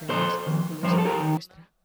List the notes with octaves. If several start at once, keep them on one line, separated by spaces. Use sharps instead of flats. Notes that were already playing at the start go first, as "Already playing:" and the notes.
A#2 F3 A4 C5
F2 D#3
G2 D3 F3 C5
A#4
A4
G4 A#4
D#3